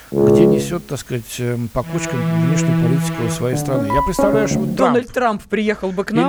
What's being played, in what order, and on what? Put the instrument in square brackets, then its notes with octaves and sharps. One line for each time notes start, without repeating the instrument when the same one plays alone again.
[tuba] C#2
[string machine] E3
E3
[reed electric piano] D3
C#4
B5
C#4
C#3
D2